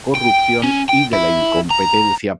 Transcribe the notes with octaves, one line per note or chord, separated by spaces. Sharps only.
G5
C#4
G5
E4
A#5